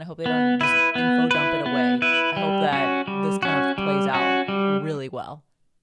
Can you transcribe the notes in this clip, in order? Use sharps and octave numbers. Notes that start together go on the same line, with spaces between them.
B3
E4 B4
B3
E4 B4
B3
E4 B4
G3
C#4 F#4
G3
C#4 F#4
G3
C#4 F#4
G3